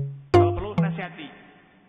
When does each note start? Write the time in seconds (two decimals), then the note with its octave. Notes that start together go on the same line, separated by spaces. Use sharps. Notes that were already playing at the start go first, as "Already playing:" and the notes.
Already playing: C#3
0.34 G2 F4 F5
0.78 E3